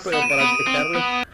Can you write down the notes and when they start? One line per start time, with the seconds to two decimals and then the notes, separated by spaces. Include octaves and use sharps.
0.13 B3 E7
0.22 D#7
0.30 D7
0.39 B3 D#6 D#7
0.67 C4
0.95 B3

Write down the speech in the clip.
pero para checarlo.